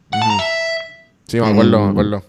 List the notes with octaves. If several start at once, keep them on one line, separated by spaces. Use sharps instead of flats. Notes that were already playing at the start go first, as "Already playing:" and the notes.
F#5
A5
A#5
E5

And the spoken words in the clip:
Ujú. Sí, me acuerdo, me en- acuerdo.